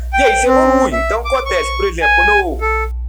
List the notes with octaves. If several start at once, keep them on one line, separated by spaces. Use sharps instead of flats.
G5
C4
E5
D6
C#6
G#5
A4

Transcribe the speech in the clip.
E aí você evolui. Então, acontece, por exemplo, quando eu